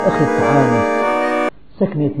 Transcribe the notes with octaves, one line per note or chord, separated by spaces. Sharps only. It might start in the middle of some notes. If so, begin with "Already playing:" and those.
Already playing: A#3 D#4 G#4
D#5
B4
D5
B4
D5
B3 D#4 F#4
D#5
D5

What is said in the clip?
أخت عانس. سكنت